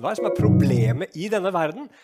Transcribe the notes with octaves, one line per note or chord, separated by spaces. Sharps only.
F4 B4 C#5
G2 B2 D3 E3 F#3 D#4
B2